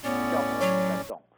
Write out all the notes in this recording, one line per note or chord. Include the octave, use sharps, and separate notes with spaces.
A2 B3 C#4 D5
F#3 C#5